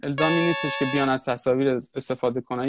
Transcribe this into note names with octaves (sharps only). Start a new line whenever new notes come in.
C#5 A5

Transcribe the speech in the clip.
الزامی نیستش که بیان از تصاویر استفاده کنن.